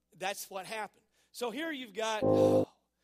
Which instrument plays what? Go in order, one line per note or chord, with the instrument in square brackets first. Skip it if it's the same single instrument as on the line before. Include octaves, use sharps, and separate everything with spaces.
[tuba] G#1 [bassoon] C4